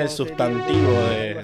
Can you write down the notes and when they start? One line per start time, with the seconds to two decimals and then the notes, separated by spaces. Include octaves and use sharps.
0.24 F#4
0.73 G2